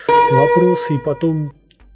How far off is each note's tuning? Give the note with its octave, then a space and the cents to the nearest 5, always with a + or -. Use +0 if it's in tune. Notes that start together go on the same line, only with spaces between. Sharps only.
B4 -45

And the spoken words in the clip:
вопросы и потом